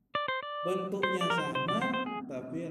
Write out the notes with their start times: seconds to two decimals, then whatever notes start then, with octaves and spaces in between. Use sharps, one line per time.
0.15 D5
0.28 C5
0.43 D5
1.03 C5
1.21 D5
1.30 A#4
1.38 C5
1.55 C5
1.68 D5
1.82 C5
1.94 C5
2.06 G#4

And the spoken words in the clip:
bentuknya sama tapi